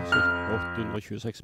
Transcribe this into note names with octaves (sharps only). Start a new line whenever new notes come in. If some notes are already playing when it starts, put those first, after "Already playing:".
Already playing: F2 C4
F6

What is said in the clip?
ca. 826